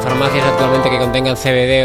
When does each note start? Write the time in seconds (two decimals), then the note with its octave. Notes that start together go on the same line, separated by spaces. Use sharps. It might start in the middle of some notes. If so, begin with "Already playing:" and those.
Already playing: A2 F3 A3 E5
0.09 B4 D5
0.25 A2 F3 A3 C4 A4 C5
0.41 F4 A4
0.58 E4 G4
0.74 E4 G4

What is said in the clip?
farmacias actualmente que contengan CBD